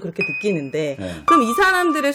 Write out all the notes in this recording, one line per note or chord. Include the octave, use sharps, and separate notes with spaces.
D#7
D6